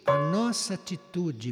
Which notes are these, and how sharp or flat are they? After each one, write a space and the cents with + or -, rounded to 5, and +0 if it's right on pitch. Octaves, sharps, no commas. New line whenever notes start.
C#5 +40 C6 -5